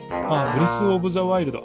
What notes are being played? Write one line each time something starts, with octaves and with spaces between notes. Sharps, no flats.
F2
G2
C#3
D3
A#2